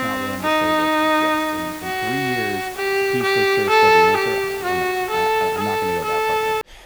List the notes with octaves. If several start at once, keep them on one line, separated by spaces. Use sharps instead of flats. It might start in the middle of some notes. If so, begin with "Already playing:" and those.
Already playing: C4
D#4
F#4
G4
G4
A4
G4
F#4
A4
A4
A4